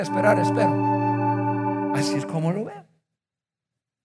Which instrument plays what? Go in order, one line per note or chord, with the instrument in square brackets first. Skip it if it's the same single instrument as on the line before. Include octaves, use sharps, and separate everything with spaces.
[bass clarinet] A#2 [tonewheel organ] G3 D4 [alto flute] A5